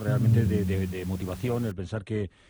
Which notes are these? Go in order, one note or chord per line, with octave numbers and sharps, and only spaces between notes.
C3
A#2
G#2
F#2